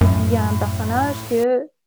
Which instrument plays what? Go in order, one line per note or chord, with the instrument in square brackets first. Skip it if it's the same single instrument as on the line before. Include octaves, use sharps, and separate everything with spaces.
[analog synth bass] F#2 [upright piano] A2